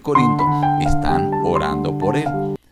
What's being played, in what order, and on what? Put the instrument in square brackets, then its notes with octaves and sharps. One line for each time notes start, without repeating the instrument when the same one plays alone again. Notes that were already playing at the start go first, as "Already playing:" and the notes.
[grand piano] D3 C6
B5
D3
G5
D3
F5
G3 G5
A5
G3
C6
D3
D3 A5
F5
G3